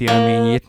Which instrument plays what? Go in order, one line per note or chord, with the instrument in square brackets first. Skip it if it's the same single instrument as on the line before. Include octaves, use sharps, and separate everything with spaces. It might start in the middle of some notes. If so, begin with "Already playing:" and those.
[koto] A#3